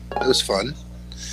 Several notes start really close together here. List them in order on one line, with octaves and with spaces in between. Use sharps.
C#5 G#5 A#4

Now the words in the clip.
it was fun.